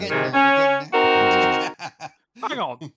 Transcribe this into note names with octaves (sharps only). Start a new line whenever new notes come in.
G#2 C3 D#3 G#3
C#4
C4 D#4 F#4 A#4